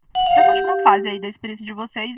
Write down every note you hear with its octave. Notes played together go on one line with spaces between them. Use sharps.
F#5
F5
G4